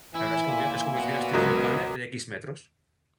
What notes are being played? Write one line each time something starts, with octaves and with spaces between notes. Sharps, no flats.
E3 E4 E5 G#5
A#2
B3 F#4
C#2 F#3 A#4